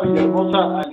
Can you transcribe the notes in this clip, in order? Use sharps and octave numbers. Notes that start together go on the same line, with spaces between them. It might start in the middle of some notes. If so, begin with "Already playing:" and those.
F#3
E4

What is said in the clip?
Villahermosa al